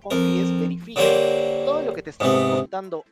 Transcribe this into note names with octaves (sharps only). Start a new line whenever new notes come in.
F2 A#4
D3 F#3 G3 A#3 C5
G#2 C3 B3